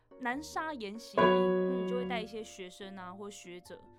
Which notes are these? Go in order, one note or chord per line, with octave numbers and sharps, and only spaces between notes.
F#3 B3 C#5 B5 G#6